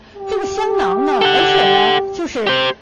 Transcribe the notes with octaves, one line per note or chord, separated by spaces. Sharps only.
G4
A4 F#5
G4 C5